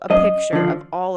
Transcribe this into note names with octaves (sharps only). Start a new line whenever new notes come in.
F#2 D#5
D3 F3